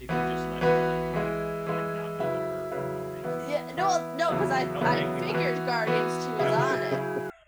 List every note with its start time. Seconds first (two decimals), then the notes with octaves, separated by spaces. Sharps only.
0.09 E3 B3 F#4 B4
0.61 E3 B3 F#4 B4
1.14 E3 G#3 E4
1.67 E3 G#3 E4
2.19 C#3 F#3 E4 B4
2.72 C#3 F#3 E4 B4
3.24 E3 B3 E4 B4
3.77 E3 B3 E4 B4
4.29 E2 C#3 F#3 B3 E4
4.81 E2 C#3 F#3 B3 E4
5.34 E3 B3 F#4
5.87 E3 B3 F#4
6.39 C#3 F#3 E4 G#4
6.91 C#3 F#3 E4 G#4